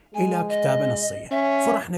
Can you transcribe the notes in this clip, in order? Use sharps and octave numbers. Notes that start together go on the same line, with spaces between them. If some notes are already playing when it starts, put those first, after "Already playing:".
G#3 G#5
D#5
C#4 E5